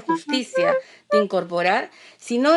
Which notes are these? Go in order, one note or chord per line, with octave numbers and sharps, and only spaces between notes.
E4
D4
C5
D5
C5
D5